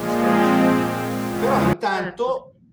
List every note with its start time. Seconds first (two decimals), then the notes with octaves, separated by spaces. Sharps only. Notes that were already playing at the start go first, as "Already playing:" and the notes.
Already playing: A#2 F3 G#3
0.22 C4
1.28 E2 C#3 F3 G#3 B3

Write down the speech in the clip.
visto al cinema. Però intanto certo.